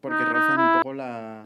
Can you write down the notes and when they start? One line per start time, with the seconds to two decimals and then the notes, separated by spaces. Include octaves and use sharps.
0.09 D#4
0.33 D#4
0.57 E4